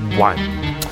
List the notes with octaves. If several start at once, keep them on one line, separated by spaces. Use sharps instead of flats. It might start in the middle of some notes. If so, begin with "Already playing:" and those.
Already playing: D#3
F#3
G3
D3